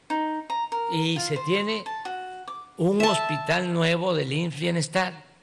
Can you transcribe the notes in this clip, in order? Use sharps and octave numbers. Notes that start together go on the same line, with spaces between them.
D#4
A#5
A#4
F4
C5
A5
F#4
D6
E5 A5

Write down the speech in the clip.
Y se tiene un hospital nuevo del INF Bienestar